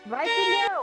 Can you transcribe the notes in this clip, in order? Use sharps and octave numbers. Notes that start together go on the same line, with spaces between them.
A#4